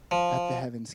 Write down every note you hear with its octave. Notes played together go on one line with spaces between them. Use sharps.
F3